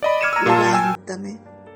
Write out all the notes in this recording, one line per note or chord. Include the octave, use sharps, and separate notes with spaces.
D5 D#5 B5
D6 F6 G#6 C#7 D#7 E7
A#5 E6
A#2 F4 A5
G5 G#5 E6